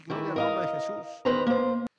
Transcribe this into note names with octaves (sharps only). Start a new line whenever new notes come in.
D#3 E3 E4
A#4 D#5 F5
E2 D#3 B4 C5 D#5 A#5
A#3 C5